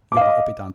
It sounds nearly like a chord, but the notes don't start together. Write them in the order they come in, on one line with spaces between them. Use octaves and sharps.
D6 F5 D#5